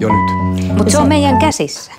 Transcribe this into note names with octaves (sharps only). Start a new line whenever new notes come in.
F#2 B5
F#2
F#2
F#2
A3 A5